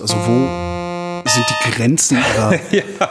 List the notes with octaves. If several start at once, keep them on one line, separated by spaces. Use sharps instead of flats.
F3
D#5 A5 A#5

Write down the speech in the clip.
Also wo sind die Grenzen ihrer ja,